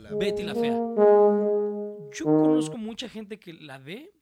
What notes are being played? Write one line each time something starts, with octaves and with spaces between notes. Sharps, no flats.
G#3
A#3
G#3
G#3
D#3